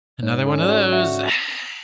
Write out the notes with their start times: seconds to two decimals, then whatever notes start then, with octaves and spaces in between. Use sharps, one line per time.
0.23 G#2 C#5
0.46 C#4 A4
0.61 D5
0.69 F#4 C#5
0.92 F#4 E5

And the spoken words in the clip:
another one of those.